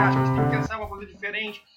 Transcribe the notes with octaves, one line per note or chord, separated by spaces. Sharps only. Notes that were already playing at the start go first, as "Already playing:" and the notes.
Already playing: C3 B5
C3
D3